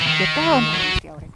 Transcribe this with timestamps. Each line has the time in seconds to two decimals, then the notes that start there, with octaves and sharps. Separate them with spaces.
0.02 E3
0.07 D#3
0.74 F#3